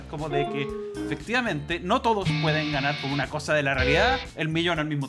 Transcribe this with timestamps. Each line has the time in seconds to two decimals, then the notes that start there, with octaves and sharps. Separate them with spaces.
0.31 F4 F#4 F5
0.47 A3 G#4
0.97 B1 G#2 D#4
2.26 D#3 A#3 D4 F#4
3.79 C#2 C4 E4 B4